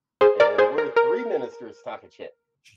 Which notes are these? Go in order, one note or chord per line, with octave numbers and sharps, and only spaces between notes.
G#4 C5
A#4 D5
G#4 C5
A#4
A#4